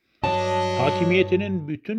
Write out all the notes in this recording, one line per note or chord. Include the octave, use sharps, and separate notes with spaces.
G2 F#3 D4 C#5 D#5 A5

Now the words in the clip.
Hakimiyetinin bütün